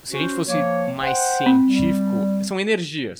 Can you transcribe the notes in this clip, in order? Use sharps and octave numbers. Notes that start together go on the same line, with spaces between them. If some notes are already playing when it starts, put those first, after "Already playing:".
C#4 F#4 C5
F3 A#3 C#5
C5 F#5 G5
C4
G3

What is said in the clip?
Se a gente fosse mais científico, são energias.